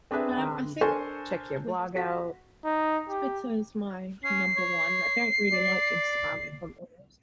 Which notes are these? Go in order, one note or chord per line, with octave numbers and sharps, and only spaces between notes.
C4 D4 G#4 B4 E5
D4 A4 A#4 C5 G#5 C#6
F#4 B6
D#4
G4
C#4 C7
C#5
D5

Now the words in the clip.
Um, I Um, think Check your blog out. Twitter is my number one. I don't really like Instagram if I'm honest.